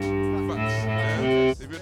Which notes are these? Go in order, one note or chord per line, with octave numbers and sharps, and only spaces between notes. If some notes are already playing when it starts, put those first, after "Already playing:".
Already playing: G2
A2
A2
C3